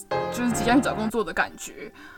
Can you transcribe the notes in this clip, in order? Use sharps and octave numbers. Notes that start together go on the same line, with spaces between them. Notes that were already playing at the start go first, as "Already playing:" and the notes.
F1 G#4 C5
D#2 C#3 F3